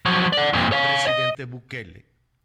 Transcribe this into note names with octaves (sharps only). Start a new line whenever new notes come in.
F3 F#3
D5 F#5
F2 A#2
C#5 F5
D#5